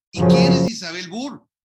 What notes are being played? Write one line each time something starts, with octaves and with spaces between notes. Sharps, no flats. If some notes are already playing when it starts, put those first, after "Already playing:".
F#2 C#3 F3